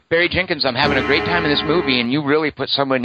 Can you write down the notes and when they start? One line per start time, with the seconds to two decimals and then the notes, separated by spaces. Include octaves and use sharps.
0.83 D2 G#2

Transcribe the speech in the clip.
Barry Jenkins, I'm having a great time in this movie, and you really put someone